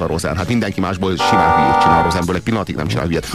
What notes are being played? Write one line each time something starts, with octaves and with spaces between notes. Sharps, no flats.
B3 D4 G4 A#4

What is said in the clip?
a Rozen. Hát mindenki másból simán hülyét csinál. A Rozenből egy pillanatig nem csinál hülyét.